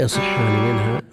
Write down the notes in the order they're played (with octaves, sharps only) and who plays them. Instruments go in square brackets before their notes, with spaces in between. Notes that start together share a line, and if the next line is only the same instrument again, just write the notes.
[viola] F#3 G3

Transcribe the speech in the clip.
يصحان منها